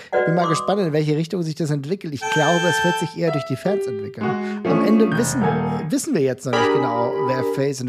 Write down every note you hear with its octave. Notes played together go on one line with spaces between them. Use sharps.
F#4 B4 D5 D#5 F#5
C6 D6 D#6
A4 G5 A5
E5
G4
G#3 F#4
F3 A3 C#4 D4
F1 G6
D#1 A#3 A4 G#5 G#6
D4 G4 G#4 A#4 B5